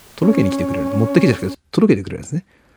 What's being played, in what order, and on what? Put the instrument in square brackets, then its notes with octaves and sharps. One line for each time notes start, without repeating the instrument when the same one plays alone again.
[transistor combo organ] C#4